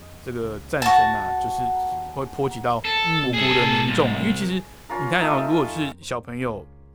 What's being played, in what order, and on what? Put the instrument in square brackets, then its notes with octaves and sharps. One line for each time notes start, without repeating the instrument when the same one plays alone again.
[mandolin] F#4 A5
[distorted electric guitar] A4
G#4 A4
C2
[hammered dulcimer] C#4 F4 A#4
A3 D#4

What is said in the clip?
这个战争啊，就是会波及到无辜的民众啊。因为其实你看啊，如果是小朋友，